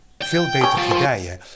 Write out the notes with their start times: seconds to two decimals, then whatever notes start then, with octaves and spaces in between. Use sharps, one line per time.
0.22 G5
0.61 G3 C#4
0.78 F3
0.91 C5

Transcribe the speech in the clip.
veel beter gedijen.